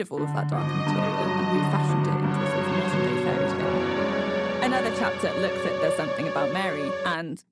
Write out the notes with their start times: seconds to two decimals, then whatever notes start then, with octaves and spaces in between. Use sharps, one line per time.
0.17 D3
0.52 G#1 D#5
0.87 G2 D#5
1.20 F#3
1.55 D3
1.89 G#1
2.24 G2 C#5
2.58 F#3 C5
2.92 B2 C#5
3.27 F#1
3.60 E2 D5
3.96 G#3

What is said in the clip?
of all of that darker material and refashioned it into a sort of modern day fairy tale. Another chapter looks at There's Something About Mary and